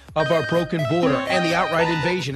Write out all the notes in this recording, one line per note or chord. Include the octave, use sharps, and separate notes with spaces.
D#5 G6
E5
C4 C#5
D#5 G5
B4 A5 A#5